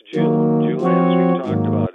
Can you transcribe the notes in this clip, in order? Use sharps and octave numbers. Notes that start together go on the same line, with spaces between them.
D#3 F#3 A#3
F3 C4 F#4 C#5
G#2 D#3 F#3 A#3